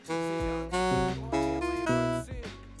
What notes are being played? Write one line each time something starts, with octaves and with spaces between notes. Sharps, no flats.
E3
F#3
C3
C#3 E4
F4
B2 E4 F#6